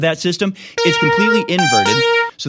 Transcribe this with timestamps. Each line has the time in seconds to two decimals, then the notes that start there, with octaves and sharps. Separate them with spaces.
0.78 A#4
1.59 G5
1.85 A#4